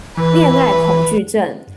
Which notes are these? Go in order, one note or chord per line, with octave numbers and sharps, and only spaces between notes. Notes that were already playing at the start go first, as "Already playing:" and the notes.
E3 B4